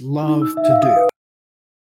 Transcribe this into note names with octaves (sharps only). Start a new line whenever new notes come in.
D#4
E6
E5
F5
D#6
B4